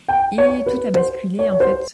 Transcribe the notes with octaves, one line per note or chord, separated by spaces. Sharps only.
G5
C#5
B4
C5
C#5
C#5
C5